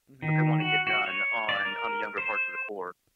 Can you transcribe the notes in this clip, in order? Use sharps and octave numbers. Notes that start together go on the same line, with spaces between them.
D#3
F#4
F#4
C#5
D5
A#4
C5